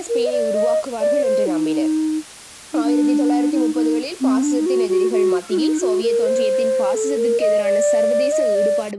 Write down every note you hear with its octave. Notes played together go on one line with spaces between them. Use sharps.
A#4
D#5
D5
D#5
D5
C5
D#4
D#4
D4
D#4
D#4
C4
D4
D#4
F#4
F#4
F#4
F#4
D#4
F#4
A#4
C5
A4
A#4
D#5
D5
D#5
D5